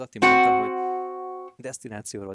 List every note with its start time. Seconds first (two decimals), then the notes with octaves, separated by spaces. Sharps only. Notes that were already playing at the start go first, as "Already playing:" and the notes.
0.22 C4 F#4 F#5